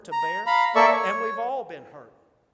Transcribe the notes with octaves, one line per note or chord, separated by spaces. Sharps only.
A#5
F5 A#5 B5
A#3 A4 D5 E5 C#6
C#5